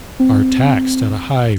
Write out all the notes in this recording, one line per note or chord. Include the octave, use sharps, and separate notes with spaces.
C4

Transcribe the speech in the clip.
are taxed at a high